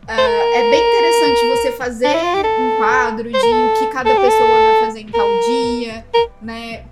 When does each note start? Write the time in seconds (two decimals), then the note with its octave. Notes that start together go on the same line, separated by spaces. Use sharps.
0.18 C5
0.27 A#4
2.04 D4
2.14 E4
2.24 F4
2.34 G4
2.44 A4
3.34 C5
3.43 A#4
3.52 A4
4.05 A4
4.18 G4
4.28 A4
5.14 A#4
6.14 A#4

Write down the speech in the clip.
Ah, é bem interessante você fazer um quadro de o que cada pessoa vai fazer em tal dia, né?